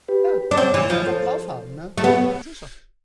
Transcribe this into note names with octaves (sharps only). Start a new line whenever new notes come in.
G4 B4
D4
C4
E3
F3
A4 C5
A3
B3 G4 B4